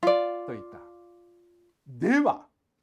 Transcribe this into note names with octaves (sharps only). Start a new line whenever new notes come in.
F4 D5